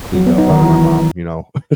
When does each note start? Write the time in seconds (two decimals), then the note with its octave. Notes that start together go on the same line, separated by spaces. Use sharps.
0.15 F#3
0.27 B3
0.38 D#4
0.50 D#3
0.62 E3